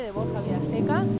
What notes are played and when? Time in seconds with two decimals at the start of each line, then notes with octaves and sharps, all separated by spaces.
0.16 F1 F2 C3
0.46 G2 D#3 G3 C#4
0.77 A#1 G#2 G3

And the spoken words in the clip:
de Borja Vidaseca